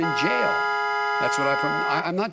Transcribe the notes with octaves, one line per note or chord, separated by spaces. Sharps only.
G#4 F5 B5